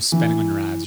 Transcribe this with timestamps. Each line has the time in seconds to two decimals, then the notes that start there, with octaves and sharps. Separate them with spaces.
0.12 E3